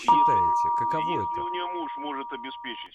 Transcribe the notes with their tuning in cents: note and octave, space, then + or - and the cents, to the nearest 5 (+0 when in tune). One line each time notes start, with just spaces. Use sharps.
A#5 +30 D6 +0